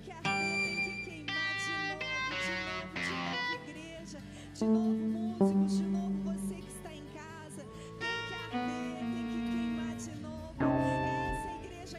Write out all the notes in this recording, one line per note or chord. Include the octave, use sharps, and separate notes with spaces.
G3 D7
G4
C5
F#3
F2
B4
A3
G3
A#4
B3
A#3
C3 C#4 D#4 A5